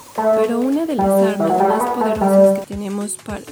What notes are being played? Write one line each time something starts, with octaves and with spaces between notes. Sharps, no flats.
A3
G3
E3
F#3
G3
A3
B3
A3
G3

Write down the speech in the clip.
pero una de las armas más poderosas que tenemos